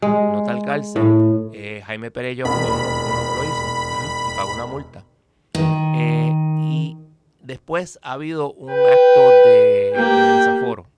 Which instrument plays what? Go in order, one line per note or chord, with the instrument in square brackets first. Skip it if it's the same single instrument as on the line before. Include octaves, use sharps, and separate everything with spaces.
[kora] G#3
A2
[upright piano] E1 D#2 [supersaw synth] B5
[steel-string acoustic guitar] D#3
[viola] B4 [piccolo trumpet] G5
[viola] A#3 G4 [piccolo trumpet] G5